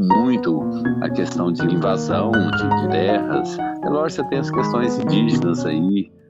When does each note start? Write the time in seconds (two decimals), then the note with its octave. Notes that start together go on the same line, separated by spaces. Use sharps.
0.10 B3 A#5
0.35 B3
0.61 A#2
0.85 B2 G#6
1.10 C#4
1.35 B2
1.59 D#3 F#6
1.84 A#3
2.09 G#2
2.33 G#2 F#6
2.53 F6
2.59 G#2
2.71 A#5
2.83 F#3
2.90 F#5
3.08 D#4 F5
3.33 F3 F#5
3.58 D#4 F#5
3.83 F#3 G#5
4.09 F#3
4.20 G#5
4.33 D#3
4.53 C#6
4.57 G#3 B5
4.83 B3
5.07 D#3
5.32 B2
5.57 C#4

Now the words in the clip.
muito a questão de invasão de, de terras. É lógico que você tem as questões indígenas aí,